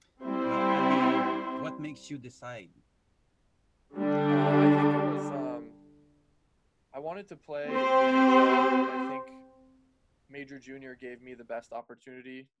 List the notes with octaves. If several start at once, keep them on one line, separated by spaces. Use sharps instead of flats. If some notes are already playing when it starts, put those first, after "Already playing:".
G3 C4 E4 C5
D3 G3 D4
C4 G4 C5